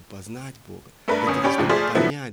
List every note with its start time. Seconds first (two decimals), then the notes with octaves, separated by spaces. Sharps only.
1.08 G2 A3 D4 A#4 B4
1.27 G1 C#4 D#6
1.44 C#4 G4 C#5 D5 G5 B5
1.58 D#2 G#2 C#3 F3
1.69 A3 F4 G#4 C5 D5 B6
1.95 A2 D3 F3 F#3 B3 E4